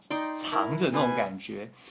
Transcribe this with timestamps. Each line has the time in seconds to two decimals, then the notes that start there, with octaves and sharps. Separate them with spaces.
0.10 D#4 D5 G5 C6
0.52 E4 A#4 A5
0.94 B2 B4 G#5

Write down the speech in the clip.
藏着那种感觉。